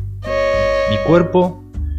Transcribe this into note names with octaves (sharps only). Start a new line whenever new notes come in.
C#5 D#5